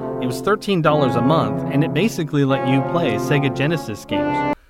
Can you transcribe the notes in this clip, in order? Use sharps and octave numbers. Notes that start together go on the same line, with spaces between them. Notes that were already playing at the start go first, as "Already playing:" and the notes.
Already playing: D2 C3 F3 A3
F2 C#3 E3 C#4
D2 C3 F3 C#4
C4
C#4
C#2 C3 F3 G#3 C4 D4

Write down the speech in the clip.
It was $13 a month, and it basically let you play Sega Genesis games.